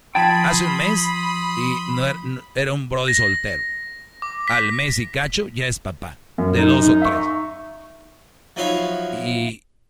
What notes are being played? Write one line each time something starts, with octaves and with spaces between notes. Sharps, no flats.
F3 G5 A5 B5 C6 D#6 G#6 A6
A#6
D6
B6
F#2
D#4
D#4
E5 C#6
F3 F#3 D#4 E4 C#5 F5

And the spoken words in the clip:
hace un mes, y no era, era un Brody soltero. Al mes y cacho ya es papá, de dos o tres. Y